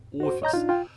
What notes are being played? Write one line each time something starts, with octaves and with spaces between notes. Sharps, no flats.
F#4 C5
C#5 D#5 A#5 G6
D4 D#4 F4
F4 G5